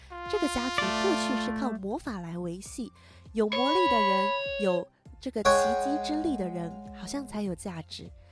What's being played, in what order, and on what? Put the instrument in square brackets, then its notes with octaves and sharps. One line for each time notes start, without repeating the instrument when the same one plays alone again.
[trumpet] F4
[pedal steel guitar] A3 D5
[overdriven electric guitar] C#5 [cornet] B5
[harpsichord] G#3 C#5 F#5 G5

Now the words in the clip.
这个家族过去是靠魔法来维系，有魔力的人有。这个奇迹之力的人好像才有价值，